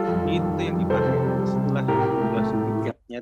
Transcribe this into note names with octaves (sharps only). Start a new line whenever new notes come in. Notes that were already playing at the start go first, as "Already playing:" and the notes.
Already playing: G3 F4 A4
F2
D#3
F2
G3
F2
C3 A4 C5
C3
G3
G3
C3
C3
A2 G4 A#4
A2
A3
A3
A2
A2